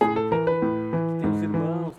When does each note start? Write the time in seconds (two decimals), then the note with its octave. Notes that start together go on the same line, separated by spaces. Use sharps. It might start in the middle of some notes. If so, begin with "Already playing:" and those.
0.01 A2 G#4
0.16 A4
0.32 E3 A#4
0.47 B4
0.62 A2
0.93 E3
1.24 G#2
1.54 E3